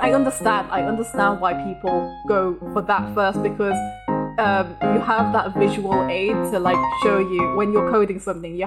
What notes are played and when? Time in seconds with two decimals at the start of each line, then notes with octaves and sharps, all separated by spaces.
0.04 C#3 D#5
0.40 F3 C4
0.77 C#3 F5
1.14 F3 C4
1.51 C#3 F5
1.87 F3 C4 G#5
2.24 C#3
2.61 F3 C4
2.98 G#2
3.34 D#3 G#3 C4
3.71 G#2 F#5
4.08 D#3 G#3 C4 A#5
4.45 G#2 G#5
4.81 D#3 G#3 C4 F5
5.18 G#2 G#5
5.55 D#3 G#3 C4
5.92 C3 A#5
6.29 F3 C4
6.65 C3 C#6
6.74 C6
6.83 A#5
6.92 C6
7.02 F3 C4 C#6
7.39 C3 C#6
7.76 F3 C4 C#6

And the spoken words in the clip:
I understand, I understand why people go for that first because um, you have that visual aid to like show you when you're coding something, you